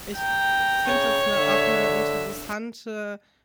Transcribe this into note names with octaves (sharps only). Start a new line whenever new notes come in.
G5 A#5
C#3 C#5
D3 E5